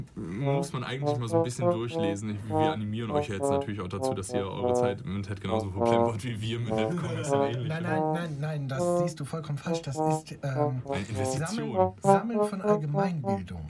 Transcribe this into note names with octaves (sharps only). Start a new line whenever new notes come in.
C#3
D3
E3
F3
E3
D#3
D3
C#3
C3
B2
B2
A2
A#2
A2
C#3
D#3
F3
E3
D#3
D3
C#3
C3
F#3
G3
G#3
G#3
G3
G3